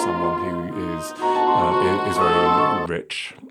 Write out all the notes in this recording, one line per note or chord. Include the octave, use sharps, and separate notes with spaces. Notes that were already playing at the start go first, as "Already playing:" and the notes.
Already playing: F4 A#5 C6
C6
D#4
F#4 A#5
A5
C6
C#6
F#4 C#6
C#6
A4 D#6
C#6
C6
C#6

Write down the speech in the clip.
someone who is uh, is very rich